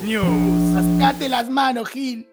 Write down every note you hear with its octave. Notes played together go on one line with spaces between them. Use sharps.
F3 D4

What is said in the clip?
News. las manos, Gil.